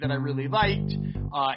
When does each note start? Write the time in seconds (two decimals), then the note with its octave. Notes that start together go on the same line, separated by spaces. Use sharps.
0.04 C3
0.62 G1
1.15 G1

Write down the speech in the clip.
that I really liked. Uh,